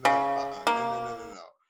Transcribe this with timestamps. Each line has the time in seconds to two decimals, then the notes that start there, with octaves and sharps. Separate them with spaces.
0.05 C#3
0.67 A#3